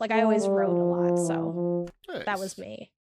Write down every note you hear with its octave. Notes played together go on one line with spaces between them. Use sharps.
A3
G3
F3
F3
E3
F3